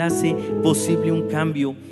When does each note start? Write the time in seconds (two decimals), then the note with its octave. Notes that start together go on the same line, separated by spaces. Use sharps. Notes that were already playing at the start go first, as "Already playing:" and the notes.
Already playing: E3 E4
0.10 G#2 F#4
0.24 B4
0.29 G#2 A4
0.40 A4
0.49 G#2 G#4
0.58 A4
0.68 G#2 A4
0.78 B4
0.87 A3 A4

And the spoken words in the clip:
hace posible un cambio,